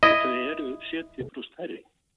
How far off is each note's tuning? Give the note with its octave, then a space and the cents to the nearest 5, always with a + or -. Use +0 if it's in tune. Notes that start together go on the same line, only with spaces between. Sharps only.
E4 +0 D#5 +0